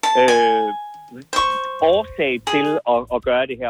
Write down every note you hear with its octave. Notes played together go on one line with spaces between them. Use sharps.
A5
G#5
C5 C#6
G#4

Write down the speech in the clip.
øh, årsag til at, at gøre det her.